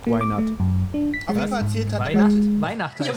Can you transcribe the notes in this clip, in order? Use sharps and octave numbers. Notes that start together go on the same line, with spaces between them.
A#3
D6
A3
F#2
D4
B6
G#3
G#2
G#3